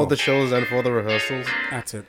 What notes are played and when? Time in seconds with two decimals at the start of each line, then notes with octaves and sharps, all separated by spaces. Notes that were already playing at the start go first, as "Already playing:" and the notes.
0.19 G4 A4 C5 D#5 G5 G#5
0.55 D4 D#4 C5
1.09 D#4 F4 G#4 A4 C#5 F5
1.46 F#3 A#3 C4 D4 B4 C5